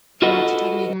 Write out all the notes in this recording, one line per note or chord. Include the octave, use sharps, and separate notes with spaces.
F4 F#4 A4 B4 D#5 F#5